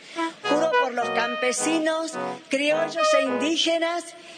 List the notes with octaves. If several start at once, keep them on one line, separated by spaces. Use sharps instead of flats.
E4
B2 F#3 B3 G#4
B4
B2 F#3 A#3 D#5
D#3 G#3 B3
C#3 F#3 B3
D#3 G#3 B3
D#5
A#2 G#3 B3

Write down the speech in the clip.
juro por los campesinos, criollos e indígenas